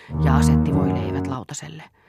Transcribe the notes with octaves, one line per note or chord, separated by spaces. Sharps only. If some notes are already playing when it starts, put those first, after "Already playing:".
D#2
F#2